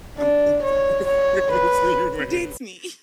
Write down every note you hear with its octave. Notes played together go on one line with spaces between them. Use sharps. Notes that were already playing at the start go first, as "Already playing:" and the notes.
D4
C#5
C#5
B4